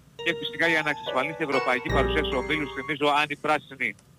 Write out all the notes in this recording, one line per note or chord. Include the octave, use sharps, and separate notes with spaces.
A#4
G#5 A5
B4 C#5 D5
A#4 B4 F#5 C#6 C#7 E7
A#1 F2 G3 G4 G#4 A#6
A#5 C#6 C7